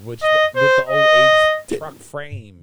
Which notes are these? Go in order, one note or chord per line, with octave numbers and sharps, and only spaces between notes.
D#5
C5
D#5